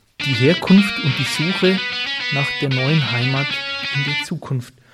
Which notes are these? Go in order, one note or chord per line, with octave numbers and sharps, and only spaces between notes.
D4
D4
E4
B3
A#3
F#3
G3
A#3
B3
A#3
G3
A#3
B3
B3
C#4
B3
B3
A#3
G3
F#3
A#3
B3
D4
C#4
C#4
B3
D4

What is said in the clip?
die Herkunft und die Suche nach der neuen Heimat in der Zukunft.